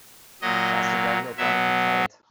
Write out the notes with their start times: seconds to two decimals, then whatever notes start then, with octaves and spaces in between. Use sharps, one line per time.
0.41 A#2 F#3 D#5
1.37 B2 F#3 E5